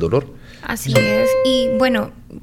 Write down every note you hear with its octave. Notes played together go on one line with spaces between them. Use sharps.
C5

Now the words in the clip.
dolor. Así es. Y bueno,